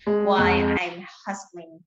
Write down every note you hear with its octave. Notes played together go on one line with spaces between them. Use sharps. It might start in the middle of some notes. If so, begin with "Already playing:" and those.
G#3
F2